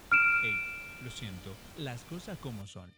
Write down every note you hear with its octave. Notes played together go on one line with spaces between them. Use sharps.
F6 D7 E7